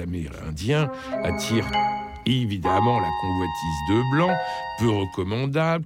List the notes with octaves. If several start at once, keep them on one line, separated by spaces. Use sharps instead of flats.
C4
C3 G#3 D#5 E5 C#7
G#5 C7 F#7
F#4 G#4 G#5 A#5 C6 D#6
C5 E5 F#5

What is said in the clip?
Amérindiens attire évidemment la convoitise de blancs, peu recommandable,